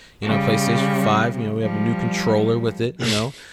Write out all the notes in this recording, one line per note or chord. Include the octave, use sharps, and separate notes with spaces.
C#3 G3
F3 G3